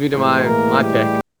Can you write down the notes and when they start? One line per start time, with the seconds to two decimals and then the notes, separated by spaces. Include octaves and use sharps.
0.10 A2 E3 G#3 C4 C5
0.45 A#3 A#4
0.80 G3 G4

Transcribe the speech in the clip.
me to my my pick.